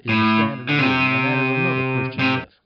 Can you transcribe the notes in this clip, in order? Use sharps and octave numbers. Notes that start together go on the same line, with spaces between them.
A2
D3
C3
C3